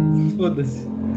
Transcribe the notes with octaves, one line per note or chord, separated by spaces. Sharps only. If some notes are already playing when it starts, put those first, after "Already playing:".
Already playing: D#3 G#3